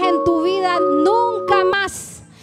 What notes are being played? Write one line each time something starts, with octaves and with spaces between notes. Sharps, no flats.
D#4 A#4 C#5 C#6
F#4 C#5 D#6
F#4 A#4 C#5 C#6